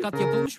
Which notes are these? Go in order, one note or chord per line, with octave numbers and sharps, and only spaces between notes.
C#3 A#4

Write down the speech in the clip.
kat yapılmış